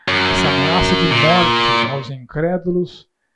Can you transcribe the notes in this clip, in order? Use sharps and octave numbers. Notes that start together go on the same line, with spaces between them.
F#2
A#2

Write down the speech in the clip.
Essa ameaça de morte aos incrédulos